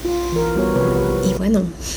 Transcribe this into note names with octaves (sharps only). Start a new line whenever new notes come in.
F4
E3 A#4
G3 B3 F#4 C#5
C3 F3 B4 C#5
B4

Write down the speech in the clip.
Y bueno,